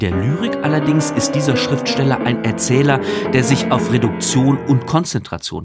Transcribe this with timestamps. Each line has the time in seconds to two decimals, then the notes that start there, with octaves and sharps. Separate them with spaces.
0.11 C#2 G3
0.29 G3
0.38 C#2
0.47 C#4
0.64 C3 D4
0.82 D#4
0.90 D#3
0.99 D4
1.16 D#3 C#4
1.33 C4
1.43 D#3
1.51 B3
1.68 C3 B3
1.86 A#3
1.95 C#2
2.21 E3 A3
2.46 F2
2.72 G1 G#3
2.90 G3
2.99 G1
3.07 G#3
3.25 F2 A3
3.42 A#3
3.51 F2
3.60 A3
3.78 F2 G#3
4.04 F2
4.29 E1
4.56 E1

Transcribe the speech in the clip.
der Lyrik allerdings ist dieser Schriftsteller ein Erzähler, der sich auf Reduktion und Konzentration